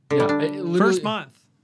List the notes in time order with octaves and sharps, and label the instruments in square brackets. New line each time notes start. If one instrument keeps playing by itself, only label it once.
[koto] D3
G3
D4